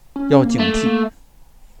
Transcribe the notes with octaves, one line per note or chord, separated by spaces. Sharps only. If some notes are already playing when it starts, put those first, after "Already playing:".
C#4
A#3
A3
A#3